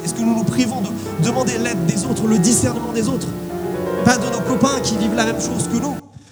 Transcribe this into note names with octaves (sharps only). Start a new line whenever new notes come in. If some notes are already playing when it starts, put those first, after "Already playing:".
Already playing: E3 F#4 G#4
C2
A#2
C2
G2
E3
G2
C#2 G4 A4
C3
F#4 G#4
E3
D#2 E4 F#4
C#3
E3
C#2 F4 G4
C#3
F#4 G#4
E3
D2
D3
D2
F2
D3
F2
F#2 F4 G4
D3 F#4 G#4
B4 C#5
F#2 A#4 C5
C2 B4 C#5
C3
A#4 C5
E3
A#4
E2 A4 B4
B2
G#4 A#4
E2
D2 D4 E4
C3
D#3
F2
D3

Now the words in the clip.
Est-ce que nous nous privons de demander l'aide des autres, le discernement des autres? Pas de nos copains qui vivent la même chose que nous,